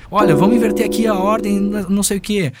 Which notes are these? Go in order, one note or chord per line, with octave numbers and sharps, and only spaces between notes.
G#3 D4 F4 F#4 B4